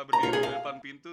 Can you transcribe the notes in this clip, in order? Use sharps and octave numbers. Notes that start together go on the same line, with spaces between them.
A#5
F4
G#4
F5